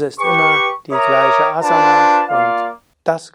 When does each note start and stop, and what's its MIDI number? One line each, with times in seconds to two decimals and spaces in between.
0.20 0.71 67
0.20 0.71 71
0.20 0.71 85
0.92 1.49 70
0.92 1.49 73
0.92 1.49 76
0.92 1.49 82
0.92 1.49 86
0.92 1.49 87
1.61 2.23 62
1.61 2.23 65
1.61 2.23 71
1.61 2.23 72
1.61 2.23 81
2.28 2.68 58
2.28 2.68 65
2.28 2.68 74
2.28 2.68 77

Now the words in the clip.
ist immer die gleiche Asana und das